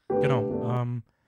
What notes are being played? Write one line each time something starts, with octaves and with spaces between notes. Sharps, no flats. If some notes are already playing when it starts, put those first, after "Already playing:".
D3 A3 D4 G4 B4
D3 A3 D4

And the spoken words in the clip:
Genau. Ähm,